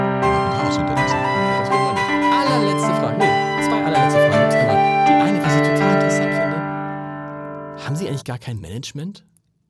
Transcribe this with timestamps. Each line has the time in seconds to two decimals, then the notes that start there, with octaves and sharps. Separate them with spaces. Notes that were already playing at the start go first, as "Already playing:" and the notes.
Already playing: C3 G3
0.22 G4 C6
0.59 D4
0.96 C3 B5
1.10 A5
1.24 B5
1.34 G3
1.70 G4 C6
1.95 B5
2.08 D4
2.21 B5
2.45 D3 C6
2.83 A3
3.20 G4 B5
3.58 D4
3.94 D3 G5
4.13 D5
4.31 A3 D5
4.50 E5
4.69 G4 G5
5.06 D4
5.43 D3 E5 F#5
5.80 G3